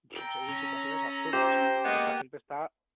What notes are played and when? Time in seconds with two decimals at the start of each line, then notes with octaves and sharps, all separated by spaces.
0.16 A4 G5 A#5
0.49 C#4
1.33 G4 C5
1.84 G#3 A#3 B3